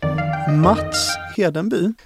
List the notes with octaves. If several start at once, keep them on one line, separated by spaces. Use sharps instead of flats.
F2 D#3 D5
F5
G5
D#5
F2 D#3 D#5
D#5
F5
G5